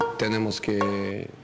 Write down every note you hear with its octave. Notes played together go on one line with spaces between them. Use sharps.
A#4
C#5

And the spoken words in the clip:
tenemos que,